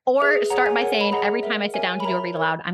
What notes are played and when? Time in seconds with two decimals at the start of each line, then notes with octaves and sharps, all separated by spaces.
0.20 G#4 B4 E5
0.50 G#4 C#5 F#5 A#5
0.66 G#5
0.82 A#4 C#5 F#5
1.01 B5
1.12 G#4 D#5 F#5 A#5
1.43 A#4 E5
1.74 A#4 C#5 E5 G#5
2.00 B5
2.04 A#4 C#5 E5 A#5
2.36 A#4 C#5